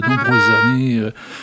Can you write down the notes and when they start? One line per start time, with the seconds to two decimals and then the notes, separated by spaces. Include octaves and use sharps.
0.03 E4
0.10 G#4
0.17 C#4
0.24 G4
0.31 A#4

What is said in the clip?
nombreuses années